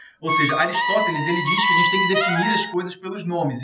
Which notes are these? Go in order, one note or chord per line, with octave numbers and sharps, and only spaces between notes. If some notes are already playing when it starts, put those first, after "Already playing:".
C#6
D#6
A#5
B5
B5
A#5
B5
C#6
A#5
B5
D#5
F5
F#5
G#5
A#5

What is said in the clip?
Ou seja, Aristóteles ele diz que a gente tem que definir as coisas pelos nomes